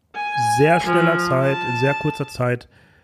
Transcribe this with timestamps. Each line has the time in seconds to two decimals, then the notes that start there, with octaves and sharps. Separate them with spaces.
0.17 G#5
0.84 F3
1.44 A5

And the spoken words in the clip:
sehr schneller Zeit, in sehr kurzer Zeit